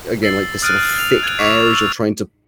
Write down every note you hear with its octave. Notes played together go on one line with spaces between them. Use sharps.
E6 A6 C7 F#7 G7
D#6 F6 F#6 A6 D7 D#7
F6 F7
F#6 G#6 D#7
C#6 D6 E6 G#6 F7
E6